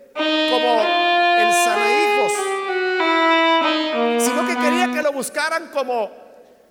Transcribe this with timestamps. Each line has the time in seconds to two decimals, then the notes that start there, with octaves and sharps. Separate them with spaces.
0.17 D#4
0.80 F4
1.74 G#4
2.37 G4
2.68 F#4
3.00 E4
3.62 D#4
3.95 A#3
4.26 B3
4.57 B3